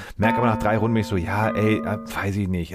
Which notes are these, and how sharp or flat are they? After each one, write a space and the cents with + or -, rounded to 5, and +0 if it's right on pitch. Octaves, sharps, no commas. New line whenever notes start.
A#3 +0 C5 +0 A5 +40
A#3 -40 C#5 +0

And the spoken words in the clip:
Merke aber nach drei Runden bin ich so, ja, ey, äh, weiß ich nicht.